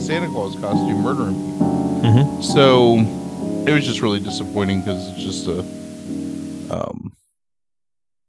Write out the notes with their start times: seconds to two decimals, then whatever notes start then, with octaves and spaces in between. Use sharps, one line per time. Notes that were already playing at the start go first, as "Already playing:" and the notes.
Already playing: G#1 G2 D3 F#3
0.11 A#5
0.67 G5
0.71 G#1 G2 D3 F#3 G#5
1.60 F2 C#3 F#3 A3 D4 G5
2.04 G#5
2.49 F2 C#3 F#3 A3 D4 G5
3.38 G#2 F3 G#3 C#4
4.27 G#2 F3 G#3 C#4 F#5
4.57 F5
4.87 D#5
5.16 F#2 D#3 G3 A#3 C#4
6.05 F#2 D#3 G3 A#3 C#4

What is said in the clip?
Santa Claus costume murdering people. Mhm. So it was just really disappointing because it's just a um